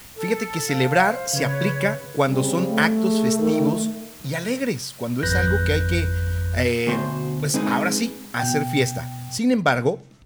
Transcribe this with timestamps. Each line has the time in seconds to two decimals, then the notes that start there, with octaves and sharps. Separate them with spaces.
0.16 A4
0.68 F5
1.04 C5
1.33 C#3 B4 C#5
2.27 C#3 G3 C4
2.68 A3
3.08 G#4
3.38 D#3
5.23 G#1 F2 B4 F#6 G6 A#6
6.87 D2 B2 C5
7.54 G#3 C4 D#4 G#4 B4
8.39 B2 G5